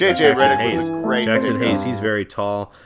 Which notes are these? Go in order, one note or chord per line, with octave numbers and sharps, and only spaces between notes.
C4 F5
F#5
G2 G#5
E3
A3
C4
G2